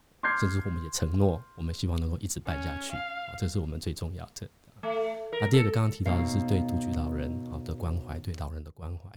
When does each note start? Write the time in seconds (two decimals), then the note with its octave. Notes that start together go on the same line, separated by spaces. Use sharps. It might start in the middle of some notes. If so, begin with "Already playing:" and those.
0.23 C6 D6 F6 G6 G#6 C7
2.46 C#4
2.92 F5
4.83 A3
5.32 A#4
5.53 A4
6.06 D#2 B2 F5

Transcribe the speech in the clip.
甚至我们也承诺，我们希望能够一直办下去。啊，这是我们最重要的。那第二个刚刚提到的是对独居老人好的关怀，对老人的关怀。